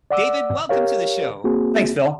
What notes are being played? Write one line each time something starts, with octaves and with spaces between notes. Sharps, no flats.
D5 F#5 D6 E6
G4 A#4 C#5 F5
A#3 C4 F#4 G#4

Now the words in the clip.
David, welcome to the show. Thanks, Phil.